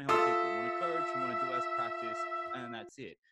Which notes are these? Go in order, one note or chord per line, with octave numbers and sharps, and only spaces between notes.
F4 A4 E5 D#6 E6